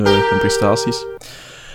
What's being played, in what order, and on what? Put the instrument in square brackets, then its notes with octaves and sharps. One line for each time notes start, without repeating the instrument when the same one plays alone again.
[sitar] G4 A#4